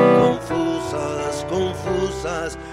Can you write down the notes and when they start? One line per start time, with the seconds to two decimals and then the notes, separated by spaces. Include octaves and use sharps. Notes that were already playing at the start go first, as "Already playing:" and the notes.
Already playing: C3 E3 G3 B3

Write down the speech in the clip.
confusas, confusas,